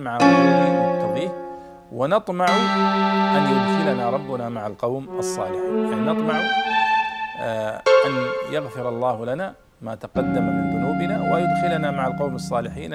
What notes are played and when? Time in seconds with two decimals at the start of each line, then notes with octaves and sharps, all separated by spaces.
0.20 F3 C#4
2.47 G3 E5 A5
5.08 F#3
5.66 A3
6.31 G5
6.66 A5
7.86 A4 C5 C#6 F6
10.15 D#2 F#3 C#4 F5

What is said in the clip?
مع وجود مقتضيه ونطمع أن يدخلنا ربنا مع القوم الصالحين. يعني نطمع آه، أن يغفر الله لنا ما تقدم من ذنوبنا ويدخلنا مع القوم الصالحين